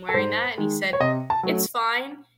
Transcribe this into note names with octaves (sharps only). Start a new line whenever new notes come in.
A4
G#2 C5
D#3 G#3
C#5
C3 D#5
A5
F#3 A3 C#4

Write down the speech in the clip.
wearing that. And he said, It's fine.